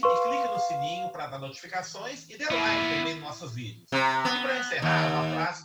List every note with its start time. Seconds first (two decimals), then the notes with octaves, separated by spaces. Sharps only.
0.03 B4 F5 C6 C#6
2.51 A#3 B3 E4
3.92 C3
4.25 B3
4.82 D#2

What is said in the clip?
e clique no sininho para dar notificações e dê like também nos nossos vídeos. E para encerrar, uma frase